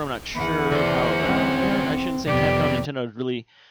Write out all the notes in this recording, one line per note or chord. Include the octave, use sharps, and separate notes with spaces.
E2 F#5 B5
D2 C5 D5
C4 C#4
F2 C3 D#3 B3 G4 D5